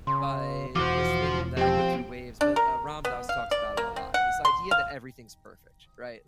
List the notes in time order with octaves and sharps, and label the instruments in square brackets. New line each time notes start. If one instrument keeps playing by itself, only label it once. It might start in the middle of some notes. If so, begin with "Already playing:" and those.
[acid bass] C#3 [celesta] C6
[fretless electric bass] E1 E3 [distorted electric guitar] F4 C5 [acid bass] F#4 [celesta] D6
[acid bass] F3 [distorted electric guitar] C4 [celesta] G4 G5
[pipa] D4
A#4
B3
F5
D5
A#3
C4
F#5
C6
F5